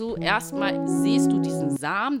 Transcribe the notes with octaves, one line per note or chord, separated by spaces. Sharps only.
E3
C#4
F#4
F#4
C#3